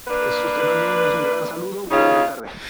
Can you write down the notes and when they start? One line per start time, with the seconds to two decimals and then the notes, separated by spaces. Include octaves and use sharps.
0.08 A#3 D4 B4
1.90 D#2 C#3 D#4 F4